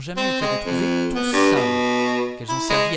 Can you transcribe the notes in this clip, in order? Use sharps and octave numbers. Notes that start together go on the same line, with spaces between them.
C4
G#3
F2
B3
G2
B2
E4
G#3